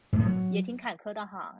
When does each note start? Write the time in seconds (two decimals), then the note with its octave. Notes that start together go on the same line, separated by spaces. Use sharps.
0.13 G#2
0.19 A2
0.26 F#3